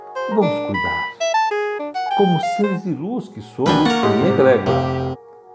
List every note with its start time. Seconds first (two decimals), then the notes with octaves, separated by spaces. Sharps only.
0.16 C5
0.42 D4
0.75 B5
1.21 E5
1.34 A5
1.51 G#4
1.79 D4
1.95 F#5
2.11 G5
2.43 F5
2.64 C5
3.66 C2 D#3 E3 F#3 D4 B4 G5 G#5
3.86 A#3 A#4 F#5 C#6 A6
4.03 A2 G4 G#4 D#5 C6
4.21 G#2 C3
4.66 F1 C3 F5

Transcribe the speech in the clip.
Vamos cuidar, como seres de luz que somos em egrégora.